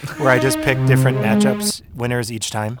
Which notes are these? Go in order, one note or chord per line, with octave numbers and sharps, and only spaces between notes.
D#4
C3
G#3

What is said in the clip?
where I just pick different matchups winners each time?